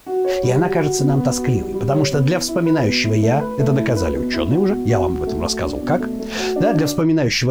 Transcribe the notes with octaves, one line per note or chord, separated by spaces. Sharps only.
F#4
C#5
G3
F#4
F#4
B3
B3
F#4
G3
G3
C#5
B3
E4
E4
B4
B2
E4
A3
B4
A3
E4
B4
B2
E4
F#4
B2
F#4
F#4
A3
F#4
D4
B2
A3
A3
F#4
D4
D4